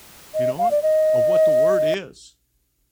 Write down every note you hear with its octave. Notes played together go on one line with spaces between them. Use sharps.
D#5
F5
D5
D#5